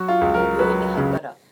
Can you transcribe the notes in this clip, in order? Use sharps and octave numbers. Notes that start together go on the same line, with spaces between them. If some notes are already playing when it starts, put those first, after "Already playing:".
Already playing: F#3 F#4
F4
C#2
A#4
F#3 B4
C#3